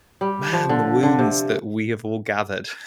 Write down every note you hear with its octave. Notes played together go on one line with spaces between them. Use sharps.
G3
F3
D3
D3
C3